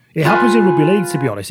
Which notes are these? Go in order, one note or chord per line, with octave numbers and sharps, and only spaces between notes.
F4 B4 G#5